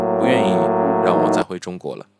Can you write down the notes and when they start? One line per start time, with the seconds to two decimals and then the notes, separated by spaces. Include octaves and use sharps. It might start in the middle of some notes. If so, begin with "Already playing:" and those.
Already playing: A2 F#3 A#3
0.21 C4
0.81 C#4
1.10 D#4